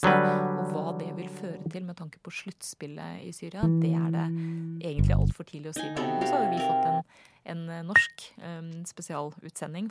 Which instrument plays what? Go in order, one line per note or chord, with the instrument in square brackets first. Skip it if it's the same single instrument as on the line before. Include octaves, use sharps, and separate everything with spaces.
[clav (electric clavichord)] D3 F#3 G3 B4
[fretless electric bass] E3
G1
[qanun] D#4 D#5 G#5
C3 B3 F#4 A4
F#4 G4 F5
C4 A#4
[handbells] A#6